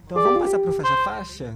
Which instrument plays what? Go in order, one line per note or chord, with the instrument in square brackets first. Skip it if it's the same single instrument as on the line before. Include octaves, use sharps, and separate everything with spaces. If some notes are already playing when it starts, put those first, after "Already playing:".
[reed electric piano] G#4 [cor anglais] D5
[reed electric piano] G4
F4
G4
[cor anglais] C5